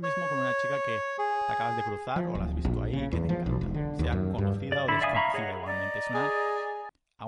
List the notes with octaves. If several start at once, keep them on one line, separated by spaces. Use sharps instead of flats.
C#5
G#4
F3
D1
A#1
C#3
E2
F3
B1
E1
D3
D#2
F#2
G2
D5
D3 E4 B5
D5 E5 F5 G#5 D#6
E5 F5 A#5 B5 C#6
G#4 C#5 D#5 F#5
D5 D#5 A#5
G#4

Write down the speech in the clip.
mismo con una chica que te acabas de cruzar o la has visto ahí y que te encanta, sea conocida o desconocida igualmente. Es una a